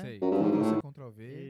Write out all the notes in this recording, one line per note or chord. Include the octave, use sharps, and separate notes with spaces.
F#2
G2
G#2
G#2
A2